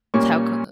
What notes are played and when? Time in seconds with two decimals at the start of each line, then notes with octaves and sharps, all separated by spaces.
0.14 A#2 G3 A#3 C#4 C#6